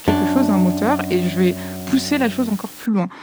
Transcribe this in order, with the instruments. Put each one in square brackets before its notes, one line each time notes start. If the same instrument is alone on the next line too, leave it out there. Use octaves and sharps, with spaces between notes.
[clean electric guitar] F#2 [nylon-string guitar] D4